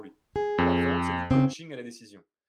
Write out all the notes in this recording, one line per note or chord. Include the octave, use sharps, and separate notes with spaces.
G#4
F2
C#3 C4